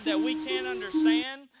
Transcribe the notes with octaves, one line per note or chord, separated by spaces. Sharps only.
D#4
F#4
D#4